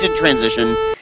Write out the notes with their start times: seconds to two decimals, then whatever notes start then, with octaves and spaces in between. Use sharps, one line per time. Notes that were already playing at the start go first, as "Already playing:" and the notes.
Already playing: A4
0.58 A4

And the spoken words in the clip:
didn't transition.